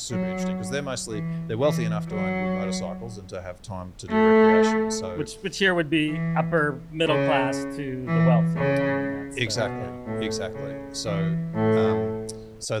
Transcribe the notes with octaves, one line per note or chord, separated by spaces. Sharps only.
F#3
E3
E3
F#3
A3
E3
C#3
E3
C#3
B2
A2
C#3
E3
A2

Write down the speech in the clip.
super interesting because they're mostly they're wealthy enough to own good motorcycles and to have time to do recreation. So which which here would be upper middle class to the wealthy. I mean that's exactly uh, yeah. exactly. So um, so